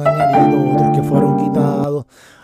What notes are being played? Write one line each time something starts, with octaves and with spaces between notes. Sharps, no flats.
E5
F5
D3 A3 D4 F4 G5
D3 A3 D4 F4
C#3 G3 A#3
C#3 G3 A#3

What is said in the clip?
añadidos, otros que fueron quitados.